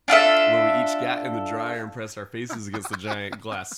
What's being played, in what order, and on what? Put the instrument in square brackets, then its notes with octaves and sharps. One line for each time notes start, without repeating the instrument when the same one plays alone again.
[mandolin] D4 F4 A4 E5